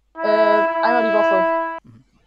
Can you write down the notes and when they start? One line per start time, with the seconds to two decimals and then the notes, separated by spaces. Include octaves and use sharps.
0.18 E4
0.67 E4